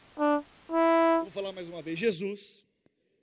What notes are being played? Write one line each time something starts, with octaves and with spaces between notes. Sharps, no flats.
D4
E4